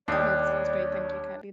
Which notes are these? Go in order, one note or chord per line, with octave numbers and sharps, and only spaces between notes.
D#2 G3 D4 C#5 D5 D#6